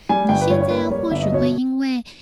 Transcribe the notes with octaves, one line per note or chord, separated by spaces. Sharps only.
G3 G#5
G1 G5
B4
G2 C#5
C#5
A#3 B4
G3 C#5
G1 E5
D#5
B2 C#5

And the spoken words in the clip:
你现在或许会因为